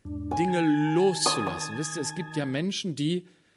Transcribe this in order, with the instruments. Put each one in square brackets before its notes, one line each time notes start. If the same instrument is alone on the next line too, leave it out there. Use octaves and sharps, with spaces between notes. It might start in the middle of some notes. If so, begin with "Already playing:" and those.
[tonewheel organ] E2 G#2 D4
[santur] G#5
[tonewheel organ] D#3 A5 G#6
[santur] D#6
D#6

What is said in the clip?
Dinge loszulassen. Wisst ihr, es gibt ja Menschen, die